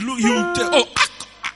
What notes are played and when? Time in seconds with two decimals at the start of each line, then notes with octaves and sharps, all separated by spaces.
0.23 G#4
0.29 B4
0.35 F4